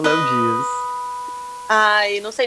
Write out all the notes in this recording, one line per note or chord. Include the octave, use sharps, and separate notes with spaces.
B4 D#5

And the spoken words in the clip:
Léo Dias. Ai, não sei